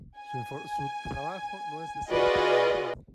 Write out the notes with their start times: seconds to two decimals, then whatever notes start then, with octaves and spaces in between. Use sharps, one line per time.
0.19 G#5
2.10 F4 F#4 G#4 B4 D5 D#5